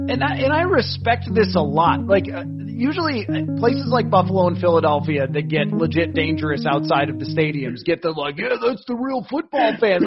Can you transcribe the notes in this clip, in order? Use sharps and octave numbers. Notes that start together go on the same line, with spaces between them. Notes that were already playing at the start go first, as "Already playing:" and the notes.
Already playing: F#2 C#4
C#3
F#2
C#3
F#2
F#2 F#3
F#3
D#3 G#3
F#2 C#4
A#3
G#2 C#4
D#3
G#2
G#2
D#3 D#4
C#4
G#2
C#4
D#3 A#3
G#2 F#3
G#2
G#2
D#3
D#3
D#3 G#3
G#3
A#3
F#2
D#4
F#2 C#4
D#4
D#3 D#4
A#3
D#3 D#4
G#2
D#3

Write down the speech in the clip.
And I, and I respect this a lot. Like uh, usually uh, places like Buffalo and Philadelphia that get legit dangerous outside of the stadiums get the like, yeah, that's the real football fans.